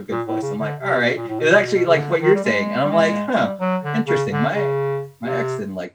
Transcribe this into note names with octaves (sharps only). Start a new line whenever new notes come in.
A#2
A2
C#3
D3
C3
B2
A#2
A2
B2
C3
B2
B2
C#3
D3
D#3
G3
G#3
G3
G#3
G3
F#3
D3
C#3
D3
C#3
C3